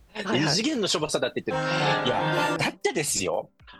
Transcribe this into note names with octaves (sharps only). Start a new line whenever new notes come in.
D#3 C4
D3 G#3
G3
D#3 F3
D4 F4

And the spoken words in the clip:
はいはい異次元のしょぼさだって言ってる。いや、うんだってですよ。